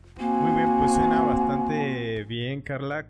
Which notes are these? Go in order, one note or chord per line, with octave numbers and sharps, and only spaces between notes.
A#3 C4 F#4 G#5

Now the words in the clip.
Muy bien, pues suena bastante bien, Carla.